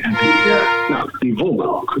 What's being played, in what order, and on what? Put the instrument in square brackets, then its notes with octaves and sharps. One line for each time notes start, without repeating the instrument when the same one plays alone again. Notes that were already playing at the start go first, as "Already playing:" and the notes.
[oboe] F4 [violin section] A#4